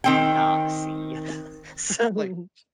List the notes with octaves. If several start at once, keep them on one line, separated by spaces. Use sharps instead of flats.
D#3 C4 G5